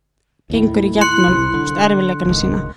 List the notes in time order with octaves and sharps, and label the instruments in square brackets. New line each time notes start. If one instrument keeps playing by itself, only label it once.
[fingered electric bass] D#2 A2 [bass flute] E4
[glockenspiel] C6 F#6 C#7
[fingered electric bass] C2
D3
[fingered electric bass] D1 C#2 [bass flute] D#3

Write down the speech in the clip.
gengur í gegnum, erfileikana sína.